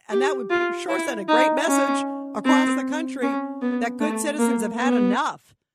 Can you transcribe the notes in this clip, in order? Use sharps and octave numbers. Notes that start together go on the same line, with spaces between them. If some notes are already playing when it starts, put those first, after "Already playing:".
G4
F4
E4
D#4
C#4
C4
C#4
B3
A3
A#3
B3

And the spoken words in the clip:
And that would sure send a great message across the country that good citizens have had enough.